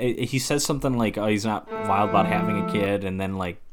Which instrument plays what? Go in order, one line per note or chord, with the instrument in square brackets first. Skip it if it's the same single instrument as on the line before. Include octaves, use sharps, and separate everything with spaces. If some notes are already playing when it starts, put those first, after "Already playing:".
[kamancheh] A3
[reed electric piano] F3 G#3 E4